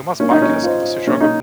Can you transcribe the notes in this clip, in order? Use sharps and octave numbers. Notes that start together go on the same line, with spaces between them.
A#3 C#4
D#4
C#4
F4 C5 D#5
A#3 C#4
D#4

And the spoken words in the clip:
umas máquinas que você joga com